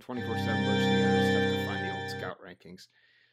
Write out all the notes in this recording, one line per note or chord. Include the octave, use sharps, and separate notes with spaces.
G2 C3 A#4 G5 A6